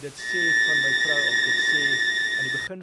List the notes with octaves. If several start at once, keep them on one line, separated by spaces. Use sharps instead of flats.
A6 A#6